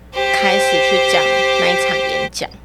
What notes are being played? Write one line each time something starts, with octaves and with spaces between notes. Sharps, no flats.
G4 C5